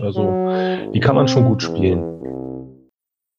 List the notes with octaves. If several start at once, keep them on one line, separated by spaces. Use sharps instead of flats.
F#3
G#1
C4
E2
C2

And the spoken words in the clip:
Also die kann man schon gut spielen.